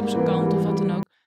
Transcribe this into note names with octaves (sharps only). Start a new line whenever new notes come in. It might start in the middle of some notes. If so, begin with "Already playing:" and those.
Already playing: G#2 G3 A#3
E3
G3
G3